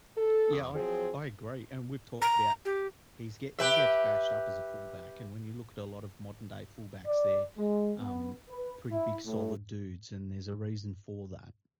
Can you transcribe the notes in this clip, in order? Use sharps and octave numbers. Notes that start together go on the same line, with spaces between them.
A4
F3 F#3 C4 G#4
A#5
G4
G4 B4 E5
D5
G#3
B3
B4
E4
A2